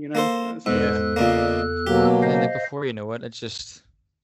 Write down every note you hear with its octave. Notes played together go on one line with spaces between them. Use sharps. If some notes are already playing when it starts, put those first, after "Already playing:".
A#3 A4 C5
E2 G#2 A4 F#6
A#2 C#3 A#3 D5 D#5
B2 F#3 A#3 G4
C5 D#5 F5